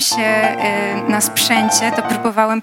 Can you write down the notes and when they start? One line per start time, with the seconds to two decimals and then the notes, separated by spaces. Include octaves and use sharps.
0.11 A#2 A5
0.27 A#2
0.44 A#2 G5
0.59 A#2 A5
0.75 A#2
0.91 A#2
1.08 A2
1.24 A2
1.40 A2
1.56 A2 G5
1.63 A5
1.68 G5
1.72 A2
1.81 A5
1.89 A2 D#5
2.04 A#2 F#5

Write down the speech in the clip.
się na sprzęcie, to próbowałem